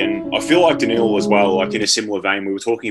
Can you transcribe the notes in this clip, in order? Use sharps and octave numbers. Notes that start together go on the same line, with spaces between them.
E4
C#4
E4
C#4
G#3
G#3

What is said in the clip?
And I feel like Daniil as well, like in a similar vein, we were talking